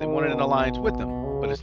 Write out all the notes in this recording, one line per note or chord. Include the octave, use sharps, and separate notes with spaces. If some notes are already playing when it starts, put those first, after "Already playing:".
Already playing: D#3
B2
C#3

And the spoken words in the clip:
and wanted an alliance with them, but it's